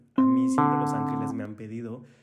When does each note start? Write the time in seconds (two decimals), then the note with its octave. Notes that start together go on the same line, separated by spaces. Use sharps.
0.18 C4
0.58 D3